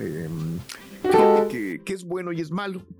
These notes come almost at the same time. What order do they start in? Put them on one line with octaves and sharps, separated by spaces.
F#4 G4 A4 G#3